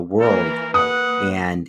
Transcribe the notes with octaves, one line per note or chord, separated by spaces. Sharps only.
E3 A#3 A#4
A#3 B4 F#5 D#6